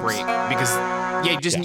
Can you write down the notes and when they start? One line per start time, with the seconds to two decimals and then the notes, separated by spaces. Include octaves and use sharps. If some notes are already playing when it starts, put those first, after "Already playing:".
Already playing: B2 F#3
0.25 A#3
0.56 B3